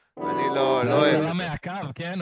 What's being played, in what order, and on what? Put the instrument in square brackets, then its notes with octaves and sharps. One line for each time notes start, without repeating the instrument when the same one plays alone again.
[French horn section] G2 D3 E3 F#3 B3
E2 G#2 G3
D#3 G3 D4 D#4 G4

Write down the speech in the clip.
אני לא, לא אוהב את זה. זה הצלה מהקו, כן?